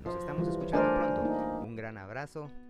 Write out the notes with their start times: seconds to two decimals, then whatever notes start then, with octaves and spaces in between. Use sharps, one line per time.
0.06 F3
0.38 E3 G3 F4
0.73 A3 D4 A#4 C5 D5 G#5
1.21 A#3 D#4